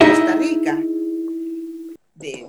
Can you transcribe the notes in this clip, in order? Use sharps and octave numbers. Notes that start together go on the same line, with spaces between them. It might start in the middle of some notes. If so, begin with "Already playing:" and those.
D#4 E4 G#4 D#5 E5